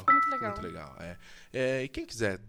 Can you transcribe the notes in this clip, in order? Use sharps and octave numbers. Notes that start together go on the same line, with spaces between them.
E6 B6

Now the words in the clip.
Ficou muito legal. Ficou muito legal, é. é e quem quiser,